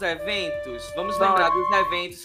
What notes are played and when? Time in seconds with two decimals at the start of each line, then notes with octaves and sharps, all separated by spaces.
0.18 D5
1.01 C#6
1.48 C6